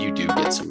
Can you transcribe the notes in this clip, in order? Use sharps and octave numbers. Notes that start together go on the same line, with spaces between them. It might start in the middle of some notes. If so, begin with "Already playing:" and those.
Already playing: G#3 C#4
F#3 F#4
D#3 D#4
F#3 F#4